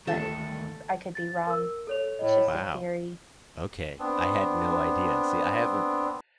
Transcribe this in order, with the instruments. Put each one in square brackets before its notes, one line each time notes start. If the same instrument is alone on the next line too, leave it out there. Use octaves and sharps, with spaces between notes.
[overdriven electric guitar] D2 D#3 [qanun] A4
[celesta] A6
A#4 E6
A4 C#5 F7
[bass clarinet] A2 [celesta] D#5
[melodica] B3 C4 D4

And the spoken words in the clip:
but I could be wrong. It's just Wow. a theory. Okay. I had no idea. See, I haven't.